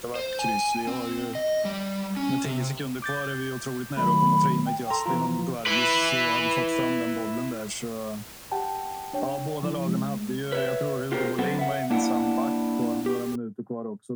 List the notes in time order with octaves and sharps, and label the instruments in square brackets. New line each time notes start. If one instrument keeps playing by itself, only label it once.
[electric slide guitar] C5
G#5
C4
D#5
G3
C#4
C3
[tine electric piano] D6 G6 A6
[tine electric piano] D#3 F#3 A3 [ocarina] B5
[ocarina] G5
[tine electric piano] A4 A#5 [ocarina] C6
[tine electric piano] E3 F3 F4 [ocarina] A#5
[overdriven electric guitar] E4 B4
[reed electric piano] G4 F#5 G5 A5
D4 C#5 G5
F3 E4
G#3
[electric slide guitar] B4 C#5 E5
F4 G4 G#4 A#4 C5
F#3 C4 A4 B4 F#5
E5 F#5
A#3 D4 E4 F5 F#5
G4